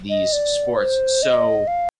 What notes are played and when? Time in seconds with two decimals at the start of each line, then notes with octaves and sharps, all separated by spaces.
0.10 D#5
0.33 D5
0.77 C5
1.23 D#5
1.67 F5